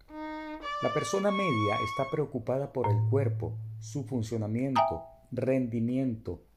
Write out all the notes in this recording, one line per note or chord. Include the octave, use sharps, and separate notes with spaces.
D#4
D5
C#6
A2
E5 G5 G#5 A#5 D#6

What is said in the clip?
La persona media está preocupada por el cuerpo, su funcionamiento, rendimiento,